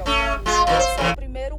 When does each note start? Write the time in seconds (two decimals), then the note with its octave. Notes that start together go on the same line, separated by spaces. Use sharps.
0.06 A3 C#4
0.46 G#3 F4
0.67 A#2 D#3
0.79 C5
0.98 A2 C#3 E3